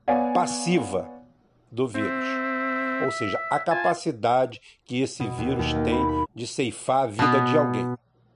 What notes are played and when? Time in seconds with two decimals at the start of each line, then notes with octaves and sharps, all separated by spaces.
0.08 B3 C#5 D5 F5 F#5 G#5
1.95 C4 E5
3.71 F4 G#5 A5
5.20 B2
5.38 D#2
5.59 D#2
5.76 A#3
5.92 B5
6.09 B5
7.19 B2 B3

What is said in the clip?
passiva do vírus. Ou seja, a capacidade que esse vírus tem de ceifar a vida de alguém